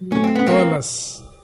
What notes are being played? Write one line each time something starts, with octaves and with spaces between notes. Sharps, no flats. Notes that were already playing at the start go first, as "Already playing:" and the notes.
Already playing: F#3
A3 C#4
C4
B3 C#4
A#3 C4